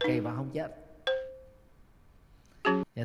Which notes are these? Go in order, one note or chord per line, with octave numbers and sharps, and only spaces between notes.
D#4 B4
C5
F#3 C#4 F#4 G#4